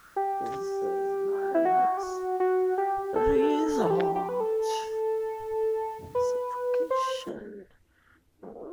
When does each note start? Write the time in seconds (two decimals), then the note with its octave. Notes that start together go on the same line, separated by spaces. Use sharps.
0.16 G4
1.54 E4
1.65 F#4
1.97 G4
2.03 F#4
2.40 F#4
2.78 G4
3.16 A4
3.85 A4
3.90 G4
4.15 G4
4.29 B4
4.40 A4
6.15 B4
6.90 C5